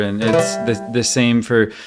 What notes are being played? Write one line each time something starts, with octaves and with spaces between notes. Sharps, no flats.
D#3
E4
E3
G3